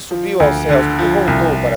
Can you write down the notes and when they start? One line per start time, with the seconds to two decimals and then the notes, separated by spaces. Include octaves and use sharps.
0.11 F3
0.40 D2
0.69 D3
0.99 F3
1.27 C2